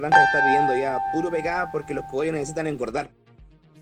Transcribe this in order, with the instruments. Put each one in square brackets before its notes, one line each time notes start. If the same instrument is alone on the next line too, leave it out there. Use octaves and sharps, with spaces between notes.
[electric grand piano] G5 A5 G6